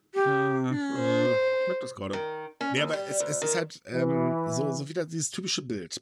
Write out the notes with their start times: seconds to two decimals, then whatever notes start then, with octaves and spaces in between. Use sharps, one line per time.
0.14 G4
0.98 C5
2.13 D#3
2.61 C#4
2.77 D#2
2.93 G3
3.20 D2
3.42 D#3
3.93 E3